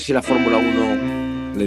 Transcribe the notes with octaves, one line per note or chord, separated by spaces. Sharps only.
C4 E4
C3